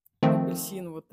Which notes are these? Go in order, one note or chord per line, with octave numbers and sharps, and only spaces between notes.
D#3 F3 A3 C4